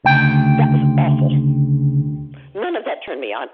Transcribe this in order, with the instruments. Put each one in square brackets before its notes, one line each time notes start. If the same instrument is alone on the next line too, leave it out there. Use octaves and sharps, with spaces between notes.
[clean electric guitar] D2 G5 [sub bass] C#3